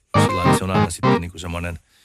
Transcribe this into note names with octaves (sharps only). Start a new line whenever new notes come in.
G#2 D#3 A#3 D5
C5
C3 D#3 G3 A#3
G#2 D#3 G#3
C3 G3 A#3 C5